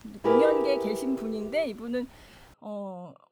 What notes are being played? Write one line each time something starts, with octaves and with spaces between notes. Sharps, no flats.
E4 G4 G#4 A#4 B4